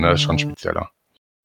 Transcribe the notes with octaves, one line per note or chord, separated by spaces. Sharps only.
D3